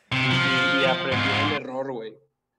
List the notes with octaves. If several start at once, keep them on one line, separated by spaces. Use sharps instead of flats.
C3
F3
G#2 F4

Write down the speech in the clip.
y, y, aprendí el error, güey.